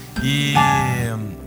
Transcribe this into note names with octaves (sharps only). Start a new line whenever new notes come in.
A3 A#3 G6
E2 G2 G3 F#5 G#5 A5 D6
D#2 A#2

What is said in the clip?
E